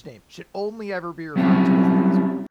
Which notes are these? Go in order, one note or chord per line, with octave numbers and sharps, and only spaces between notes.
F#3 G3 C4 C#4 E4